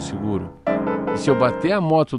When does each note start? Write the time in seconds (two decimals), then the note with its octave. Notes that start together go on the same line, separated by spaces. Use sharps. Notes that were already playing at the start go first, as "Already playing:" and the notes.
Already playing: F#1 E2 C#3 F3 G#3
0.67 F#1 F#2 D#3 G#3 C4 D5 E5
0.87 A4 B4
1.07 A4 B4
1.27 A#4 C5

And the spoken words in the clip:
seguro. E se eu bater a moto